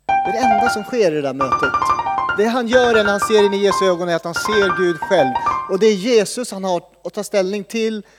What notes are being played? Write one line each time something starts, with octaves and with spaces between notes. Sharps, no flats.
G5
G5
G5
F5
G5
F6
D6
D6
F6
D6
C6
D6
A#5
G5
C6
F6
G6
G6
F6
F6
D6
A#5
C6
F6
C6
G6
F6
D6
A#5
G5
A#5
D6
C6